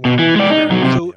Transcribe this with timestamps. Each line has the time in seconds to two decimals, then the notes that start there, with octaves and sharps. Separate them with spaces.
0.05 B2
0.19 E3
0.36 G#3 D5
0.50 D#4
0.70 B1 F#3
0.83 C3